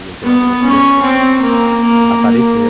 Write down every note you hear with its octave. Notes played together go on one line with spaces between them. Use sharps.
B3
C#4
C4
A#3
A#3
A#3